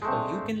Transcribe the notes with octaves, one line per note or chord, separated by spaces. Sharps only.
G#3 A3 C4 D4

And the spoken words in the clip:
how you can